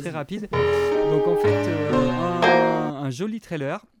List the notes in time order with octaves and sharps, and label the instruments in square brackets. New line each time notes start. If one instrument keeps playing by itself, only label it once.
[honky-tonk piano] F1 [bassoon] G#4
[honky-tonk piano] D#4 G4
G#2 D4
B2 C5
[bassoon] A#2 [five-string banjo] A#3 C5 [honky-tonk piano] F#4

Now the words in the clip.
très rapide. Donc en fait, euh, un, un, joli trailer.